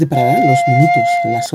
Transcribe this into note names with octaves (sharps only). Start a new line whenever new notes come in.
F5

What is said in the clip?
depararán los minutos, las